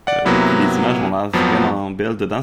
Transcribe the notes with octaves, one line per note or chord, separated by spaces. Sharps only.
D5 F#5
C3 F#3 A#3 B3 E4
F2 F3 F#3 B3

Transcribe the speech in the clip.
Euh, Puis les images ont l'air vraiment belles dedans.